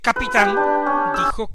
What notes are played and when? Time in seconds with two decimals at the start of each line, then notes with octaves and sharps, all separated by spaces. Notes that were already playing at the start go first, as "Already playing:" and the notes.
0.16 B4
0.37 G4
0.57 D4
0.86 C#4
1.14 E6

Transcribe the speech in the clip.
capitán dijo